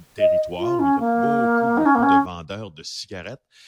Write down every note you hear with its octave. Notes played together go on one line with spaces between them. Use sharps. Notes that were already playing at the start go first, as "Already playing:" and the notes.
D#5
F4
C#4
A#3
D#4
C#4
A#3
C#4